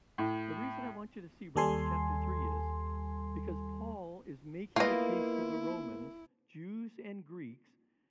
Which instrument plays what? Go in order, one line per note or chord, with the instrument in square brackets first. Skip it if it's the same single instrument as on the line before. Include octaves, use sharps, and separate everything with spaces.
[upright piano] A2
[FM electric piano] D#2 G3 A4 G#5 C6
[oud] A#3 B3 [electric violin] E4 [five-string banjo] F4 D#5